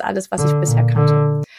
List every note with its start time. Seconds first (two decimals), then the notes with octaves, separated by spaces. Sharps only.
0.38 D3
0.67 A#2
0.95 D3